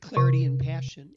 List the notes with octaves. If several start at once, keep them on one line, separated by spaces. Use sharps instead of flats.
C3